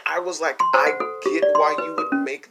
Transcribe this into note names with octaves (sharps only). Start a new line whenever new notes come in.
C6
C5
F#5
A4
G4
D5
C6
B4
A#4
C#4